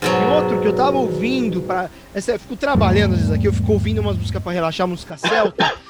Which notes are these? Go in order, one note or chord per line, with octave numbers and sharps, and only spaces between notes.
G#2 B2 F#3
E2 G#2 G3 A3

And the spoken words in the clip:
e outro que eu tava ouvindo para essa Eu fico trabalhando às vezes aqui, eu fico ouvindo umas músicas para relaxar, música celta,